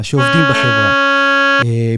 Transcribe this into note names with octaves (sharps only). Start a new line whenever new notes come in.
C#4
A3 C#4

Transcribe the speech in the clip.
שעובדים בחברה. אה,